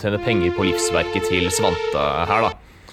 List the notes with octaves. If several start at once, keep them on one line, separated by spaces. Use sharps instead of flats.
F4
A4
A#4
A4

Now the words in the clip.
tjene penger på livsverket til Svante her, da.